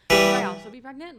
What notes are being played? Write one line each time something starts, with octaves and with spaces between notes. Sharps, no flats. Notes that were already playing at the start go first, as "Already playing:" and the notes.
E3 G3 B4